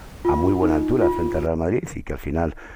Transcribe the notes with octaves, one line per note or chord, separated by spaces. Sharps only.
F4
D#4
F4